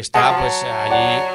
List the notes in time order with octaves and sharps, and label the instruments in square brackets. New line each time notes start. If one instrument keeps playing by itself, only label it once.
[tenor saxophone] G#3 [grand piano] F#5 A5
[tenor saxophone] F#3
F3
F#3
[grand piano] D5 F#5